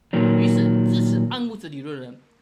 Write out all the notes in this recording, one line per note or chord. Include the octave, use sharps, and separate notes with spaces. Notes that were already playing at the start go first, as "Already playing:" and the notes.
A#2 D#3 F#3